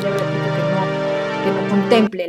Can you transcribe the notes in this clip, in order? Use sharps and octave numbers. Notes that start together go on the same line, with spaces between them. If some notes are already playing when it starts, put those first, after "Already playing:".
Already playing: C3 D#3 G3 A#4 D5
D5
A4
A2 G3 G4